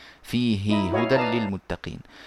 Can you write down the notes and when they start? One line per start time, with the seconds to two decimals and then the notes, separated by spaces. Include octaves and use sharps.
0.69 D#4 E4 D#5 B5
0.92 E4 F#4 C#5 D#5 F5
1.16 B4 D5 D#5 F5 A5 A#5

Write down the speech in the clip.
فيه هدى للمتقين